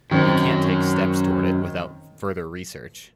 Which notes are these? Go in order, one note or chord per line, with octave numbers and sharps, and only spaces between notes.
F#2 D#3 C4